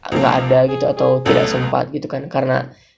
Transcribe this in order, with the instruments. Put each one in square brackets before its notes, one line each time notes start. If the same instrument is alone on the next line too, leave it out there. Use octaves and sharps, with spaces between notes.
[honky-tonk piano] C#2 C3 F3 A#3
[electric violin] G#4
G#4
[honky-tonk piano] C#2 B2 F#3 A3 C#4 [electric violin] A4